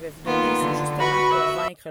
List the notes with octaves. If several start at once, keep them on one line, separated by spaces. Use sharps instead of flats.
D#3 A#3 B3 F4
D3
F#4 B4 B5 C#6
E5